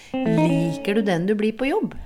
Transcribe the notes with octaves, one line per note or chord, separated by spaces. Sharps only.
C4
A3
D#4
C#4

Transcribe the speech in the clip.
Liker du den du blir på jobb?